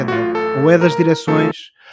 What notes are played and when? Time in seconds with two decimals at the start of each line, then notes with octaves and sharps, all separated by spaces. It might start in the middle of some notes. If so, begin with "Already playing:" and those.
Already playing: A1 A2 F#3 A3
0.08 F#4
0.12 F4
0.35 A4
0.81 A#4
1.27 C#3 F3 A3 A4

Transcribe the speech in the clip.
é dele ou é das direções,